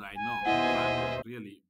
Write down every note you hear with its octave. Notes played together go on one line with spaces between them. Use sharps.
G#5
D#2 B2 E4 C5 D#5 E5 F#5